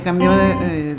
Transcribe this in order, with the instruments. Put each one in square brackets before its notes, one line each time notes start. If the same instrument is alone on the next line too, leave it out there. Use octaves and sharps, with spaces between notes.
[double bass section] C2 G2 B2 [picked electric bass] F#3 C#4 [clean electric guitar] C4 [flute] C6